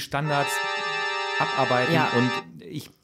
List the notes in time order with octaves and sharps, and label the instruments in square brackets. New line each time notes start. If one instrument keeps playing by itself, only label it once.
[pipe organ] G4 G#4 D5 A5 A#5 E6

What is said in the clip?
Standards abarbeiten ja. und ich